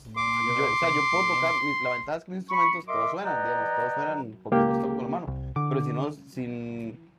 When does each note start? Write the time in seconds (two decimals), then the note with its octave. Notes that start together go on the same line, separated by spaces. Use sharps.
0.17 C6 D6
2.50 B5 C#6
2.88 A#4 D#5 E5 C6 D6
3.25 B4 D5 D#5 F#5 G5 A#5
4.51 C#2 A#3 G4
5.27 C2
5.56 D3 D6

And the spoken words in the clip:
¿Cómo va a llevar Yo, el o sea, yo puedo tocar, mi- la ventaja es que mis instrumentos todos suenan, digamos, todos suenan porque yo los toco con la mano. Pero si no, sin.